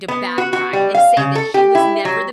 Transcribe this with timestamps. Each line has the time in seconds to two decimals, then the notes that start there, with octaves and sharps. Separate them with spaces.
0.08 B3
0.38 F#4
0.53 F#4
0.73 G3
0.94 F5
1.17 C#3
1.35 A4
1.54 G4
1.75 E4
2.05 F#3